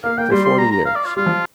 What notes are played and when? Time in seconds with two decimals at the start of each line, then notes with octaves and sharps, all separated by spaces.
0.04 A#3 F5
0.18 A#3 G5
0.31 G3 C6
0.45 C6
0.58 A#5
0.72 A#5
0.86 F5
0.96 D5
1.06 F4
1.16 G3 F4
1.26 F3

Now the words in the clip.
for 40 years.